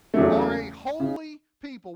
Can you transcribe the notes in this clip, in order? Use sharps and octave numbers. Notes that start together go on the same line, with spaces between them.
E2 C#3 F#3 A3
C#3